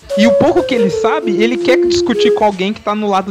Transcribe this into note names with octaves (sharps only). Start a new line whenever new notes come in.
C#5
C5
A#4
A4
F4
F4
G#4